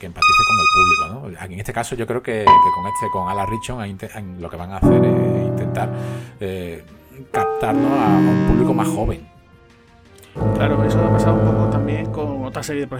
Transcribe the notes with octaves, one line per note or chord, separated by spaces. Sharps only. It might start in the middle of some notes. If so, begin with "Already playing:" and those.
D#6
B5
G2 B2 E3 F#3 D4
A4 G5 D#6
D#2 C#4
C#3 F#3 D#4
E3
G#1 A2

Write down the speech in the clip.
empatice con el público, ¿no? En este caso yo creo que, con este, con Alan Richon, lo que van a hacer es intentar eh, captarnos a un público más joven, Claro, eso ha pasado un poco también con otra serie, por